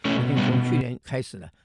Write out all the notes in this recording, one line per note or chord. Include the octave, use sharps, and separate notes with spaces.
B2 A3 C#4
G3 B3
B2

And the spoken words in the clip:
你看，从去年开始呢。